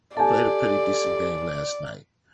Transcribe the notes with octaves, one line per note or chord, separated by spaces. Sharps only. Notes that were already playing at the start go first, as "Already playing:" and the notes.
G4 A4 D5 G#5 A5